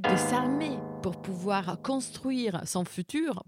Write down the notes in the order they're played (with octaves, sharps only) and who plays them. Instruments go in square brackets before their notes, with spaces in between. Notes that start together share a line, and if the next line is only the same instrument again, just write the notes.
[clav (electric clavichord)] D#2 G#2 B3 F5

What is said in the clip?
de s'armer pour pouvoir construire son futur,